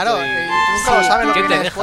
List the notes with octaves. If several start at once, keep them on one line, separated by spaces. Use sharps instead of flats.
G#5
A5 C6
F#5
D4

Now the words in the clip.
Claro, y... y tú nunca Sí. lo sabes lo que ¿Qué te viene dejas?